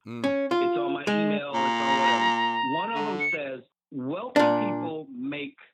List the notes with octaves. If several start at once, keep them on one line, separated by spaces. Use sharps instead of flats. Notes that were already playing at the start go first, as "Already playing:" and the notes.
C#4
F4
G#3
A#2 A#5
D3
C#7
A#2 D4